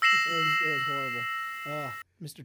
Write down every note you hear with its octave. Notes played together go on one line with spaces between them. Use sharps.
E6 A#6 C7 E7 F#7